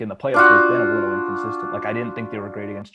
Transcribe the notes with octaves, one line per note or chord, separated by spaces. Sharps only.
D4 F4 F#4